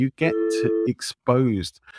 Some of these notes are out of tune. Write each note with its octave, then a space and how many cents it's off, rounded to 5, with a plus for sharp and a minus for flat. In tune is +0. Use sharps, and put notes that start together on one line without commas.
E4 +30 A4 -5